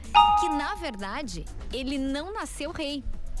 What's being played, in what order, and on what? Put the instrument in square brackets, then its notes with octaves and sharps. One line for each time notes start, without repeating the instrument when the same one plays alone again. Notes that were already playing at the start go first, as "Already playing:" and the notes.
[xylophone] G#5 A#5 D#6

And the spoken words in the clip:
que na verdade ele não nasceu rei.